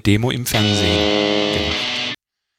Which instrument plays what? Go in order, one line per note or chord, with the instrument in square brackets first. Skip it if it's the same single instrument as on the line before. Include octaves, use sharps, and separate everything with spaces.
[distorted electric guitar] D2 F#5 [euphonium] G#2
[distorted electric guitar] B2 D3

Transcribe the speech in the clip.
Demo im Fernsehen gemacht.